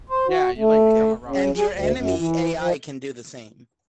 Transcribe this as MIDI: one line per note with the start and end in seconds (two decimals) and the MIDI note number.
0.10 0.27 72
0.28 0.50 66
0.58 1.12 57
1.26 1.51 49
1.57 1.66 68
1.71 1.92 38
1.94 2.15 42
2.17 2.51 52
2.58 2.72 53